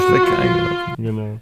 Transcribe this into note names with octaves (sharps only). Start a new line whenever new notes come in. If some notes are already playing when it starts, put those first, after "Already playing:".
Already playing: F#4
F4